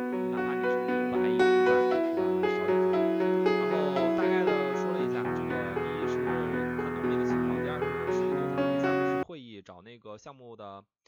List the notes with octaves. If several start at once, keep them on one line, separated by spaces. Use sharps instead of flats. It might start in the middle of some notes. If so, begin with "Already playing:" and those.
Already playing: B3 F#4
F#3
F#4
B4
B3
F#3
F#4
B4
E4
F#3
G#4
F#3
E4
F#3
G#4
F#3
E4
F#3
G#4
F#3
B2
E2
B3
G#4
B2
E2
B3
G#4
B2
E2
B3
G#4
F#3
C#3
C#4
F#4